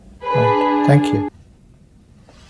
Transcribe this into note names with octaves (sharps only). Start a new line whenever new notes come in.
D4 G#4 B4